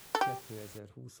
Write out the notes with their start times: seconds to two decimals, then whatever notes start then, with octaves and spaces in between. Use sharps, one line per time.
0.15 A4
0.21 G4